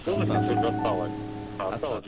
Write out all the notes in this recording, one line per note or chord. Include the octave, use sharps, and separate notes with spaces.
A1 G#2 F#3 E5
F#5
F#5
A5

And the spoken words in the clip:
остаток? осталось. А осталось